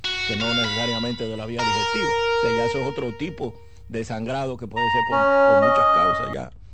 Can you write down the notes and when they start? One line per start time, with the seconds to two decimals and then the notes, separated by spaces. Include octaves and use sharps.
0.05 F#4
0.41 F5
0.65 B5
1.59 A#4
4.76 A#5
5.11 C#4
5.62 D#5